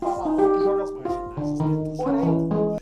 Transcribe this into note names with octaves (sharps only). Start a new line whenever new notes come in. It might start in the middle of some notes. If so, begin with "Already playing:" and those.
F4
D#4
G4
G4
F4
D3
D#3
C#4
E3
G#3